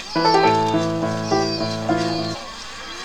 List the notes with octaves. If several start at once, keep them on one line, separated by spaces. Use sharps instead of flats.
E3 B4
A4
G4
A2 A4
E3
A2
E3 G4
A2
E3 F4
A2